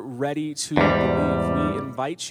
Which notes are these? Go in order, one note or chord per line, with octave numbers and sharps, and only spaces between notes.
E2 G#2 G3